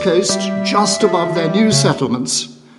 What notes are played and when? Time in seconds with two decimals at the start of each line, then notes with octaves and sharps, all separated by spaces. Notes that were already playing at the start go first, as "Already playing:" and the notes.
Already playing: D5
0.29 G3 E5
1.01 F3
1.35 G3
1.71 C#3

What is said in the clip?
coast, just above their new settlements,